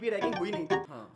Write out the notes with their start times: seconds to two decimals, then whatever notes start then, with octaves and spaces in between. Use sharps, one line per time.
0.21 B3 C#4 E4
0.33 D4 G5
0.53 D#4
0.70 G3 F#4 G#4 A#5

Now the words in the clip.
भी रैगिंग हुई नहीं थी। हाँ.